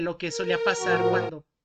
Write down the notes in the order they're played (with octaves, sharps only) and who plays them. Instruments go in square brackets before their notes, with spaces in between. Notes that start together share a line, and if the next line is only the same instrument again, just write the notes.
[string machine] A#4
[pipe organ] A2 F3 [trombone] F#4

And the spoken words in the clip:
lo que solía pasar cuando